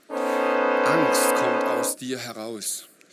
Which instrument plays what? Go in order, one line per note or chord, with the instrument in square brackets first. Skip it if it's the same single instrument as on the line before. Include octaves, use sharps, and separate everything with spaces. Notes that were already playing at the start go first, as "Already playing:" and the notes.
[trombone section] B3 C#4 D#4 A4 B4 C5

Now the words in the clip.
Angst kommt aus dir heraus.